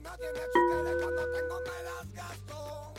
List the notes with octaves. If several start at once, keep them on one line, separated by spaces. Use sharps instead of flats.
B4
F4